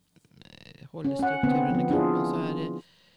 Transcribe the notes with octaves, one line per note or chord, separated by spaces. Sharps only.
C#4
C#4 F#5
D3 B3 C4
F3 B3
D4 E4 F4 G#4